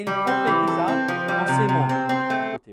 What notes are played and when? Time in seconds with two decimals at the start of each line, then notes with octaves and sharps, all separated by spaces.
0.07 G3
0.27 C4
0.47 E3
0.67 A4
0.88 C4
1.08 F3
1.28 G3
1.48 C3
1.69 C3
1.89 C4
2.09 C4
2.30 A3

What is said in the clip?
il prophétisa en ces mots. Écoutez,